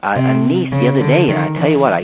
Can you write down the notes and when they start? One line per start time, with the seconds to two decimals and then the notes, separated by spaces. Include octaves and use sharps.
0.16 C3
0.72 C#3
1.01 D3
1.29 D#3
1.56 E3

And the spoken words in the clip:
a, a niece the other day, and I tell you what, I